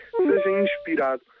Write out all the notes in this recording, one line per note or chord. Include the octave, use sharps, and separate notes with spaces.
A#4
F#4
D4
A#4
D5